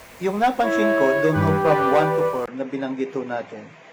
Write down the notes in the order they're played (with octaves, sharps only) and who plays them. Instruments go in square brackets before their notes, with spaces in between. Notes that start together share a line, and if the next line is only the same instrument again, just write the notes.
[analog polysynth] E4 [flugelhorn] C#5
[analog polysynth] G2 B4 [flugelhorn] G4
[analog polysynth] B4 D5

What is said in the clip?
Yung napansin ko, doon ho from 1 to 4 na binanggit ho natin,